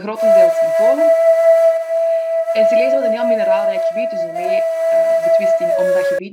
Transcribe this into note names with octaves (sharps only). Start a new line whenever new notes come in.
E5
E5
E5
F5
E5
C#5